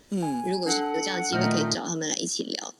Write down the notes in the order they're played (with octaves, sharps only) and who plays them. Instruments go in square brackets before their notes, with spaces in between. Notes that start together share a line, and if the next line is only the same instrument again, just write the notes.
[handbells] G#5
[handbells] D4 A4 [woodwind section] F#5
[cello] A#2 A3 [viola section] D#3 D#4 [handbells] F6 G6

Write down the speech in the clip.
嗯，如果是有这样的机会，可以找他们来一起聊。